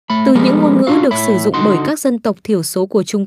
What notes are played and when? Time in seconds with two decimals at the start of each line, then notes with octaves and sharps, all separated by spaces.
0.10 A3 B5
0.35 F3 G3 G#3 B3 A#4
0.87 D4 F4 F#4 F5
1.11 A2 C#5 E5 B5
1.54 D3 D#4 F#4 C6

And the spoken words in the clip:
Từ những ngôn ngữ được sử dụng bởi các dân tộc thiểu số của Trung